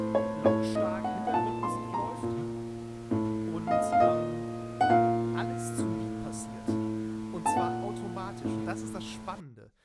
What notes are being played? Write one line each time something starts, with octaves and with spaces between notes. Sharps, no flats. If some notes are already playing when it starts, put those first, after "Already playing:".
Already playing: A2 C5
C#5
A2 C#5
D#5
F#5
F#5
A#2 A5
C6
A#5
A#2
A2
F5
D#5
F5
A#2 D#5
F#5
A#2 F5
A2
A2
A5
A#2 F#5
A2